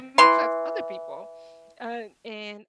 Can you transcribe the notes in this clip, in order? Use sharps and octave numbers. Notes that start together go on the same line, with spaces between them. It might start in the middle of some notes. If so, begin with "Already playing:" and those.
E3 C6